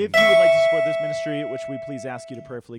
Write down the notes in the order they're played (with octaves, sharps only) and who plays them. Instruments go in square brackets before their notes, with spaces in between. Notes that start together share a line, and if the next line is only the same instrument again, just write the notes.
[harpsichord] E5 C#6